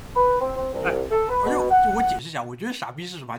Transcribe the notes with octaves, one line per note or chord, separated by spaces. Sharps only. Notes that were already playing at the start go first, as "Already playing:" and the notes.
B4
C4
C4
C2
A4
B4
B2
F#5